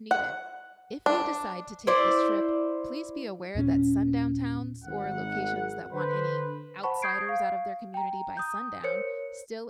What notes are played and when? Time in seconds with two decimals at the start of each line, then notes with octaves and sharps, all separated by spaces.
0.11 F#5
1.06 D4
1.87 E4 C5 D5
3.55 D#2 A#2 A#3 C#4
4.85 G#1 F#5
5.92 D3 B4 C5
6.83 C5 F#5 A5 B5 C#6
7.02 C#6 D#6 G6 G#6 C7 D7
7.29 F5
7.94 G5 A#5
8.37 D#6 G6
8.84 A#4 C5 C#5 C#7